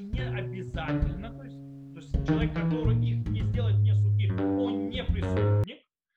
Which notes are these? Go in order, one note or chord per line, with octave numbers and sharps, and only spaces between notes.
C3
B2
C#3
D3
C#3
C#3
D#3
D#3
E3
D#3
A#2
G#2
G#2
G#2
F#2
G2
F2
F2
F#2
G#2